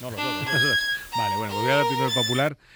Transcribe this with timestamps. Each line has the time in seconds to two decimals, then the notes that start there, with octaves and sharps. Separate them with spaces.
0.17 D4
0.49 G#6
1.12 A#5
1.49 A#4
2.09 A6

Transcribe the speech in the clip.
No, los dos, los dos. Vale, bueno, pues voy a dar primero el popular.